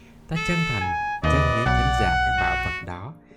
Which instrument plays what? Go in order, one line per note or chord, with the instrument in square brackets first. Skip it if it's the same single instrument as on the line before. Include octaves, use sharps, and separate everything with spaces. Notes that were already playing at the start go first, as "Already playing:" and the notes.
[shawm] A4
[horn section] G#5
[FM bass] D#2 [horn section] C3 B4 D#5 [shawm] D5
[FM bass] B1 [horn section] F#5
[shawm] F#4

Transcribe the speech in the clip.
Ta chân thành dâng hiến thính giả các bảo vật đó.